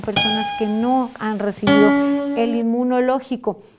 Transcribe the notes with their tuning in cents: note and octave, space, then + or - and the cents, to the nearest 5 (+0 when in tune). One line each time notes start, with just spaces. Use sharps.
G#5 -30
C#4 +35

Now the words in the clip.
personas que no han recibido el inmunológico.